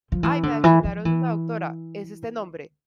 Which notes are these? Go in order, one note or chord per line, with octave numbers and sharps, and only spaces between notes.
F3
E3
D3
E3
F3
E3